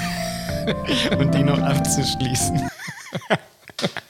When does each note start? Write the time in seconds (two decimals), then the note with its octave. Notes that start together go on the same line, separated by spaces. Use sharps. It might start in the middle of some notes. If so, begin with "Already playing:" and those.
Already playing: A#2 F3 A#3 F5
0.17 E5
0.49 E2 D3 G3 D5
0.71 C5
0.91 D5
1.12 G2 E3 G3 C4 E4 D5
1.28 E5
1.45 D5
1.61 G5
1.76 E2 D3 A3 G5
2.40 G2 D3 G3 C4 F4 F5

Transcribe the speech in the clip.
Und die noch abzuschließen.